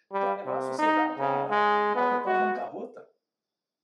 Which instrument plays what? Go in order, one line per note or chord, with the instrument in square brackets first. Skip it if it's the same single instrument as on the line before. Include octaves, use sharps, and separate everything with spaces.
[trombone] G3
C3
D#4
C#3
G#3
B3
F#4